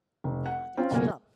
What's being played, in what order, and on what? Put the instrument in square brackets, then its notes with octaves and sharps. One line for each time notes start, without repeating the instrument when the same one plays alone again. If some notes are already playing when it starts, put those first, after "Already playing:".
[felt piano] F1
F#5
C4 C#4 F4
F#1 B2 A#3 F#4 A#4 G#5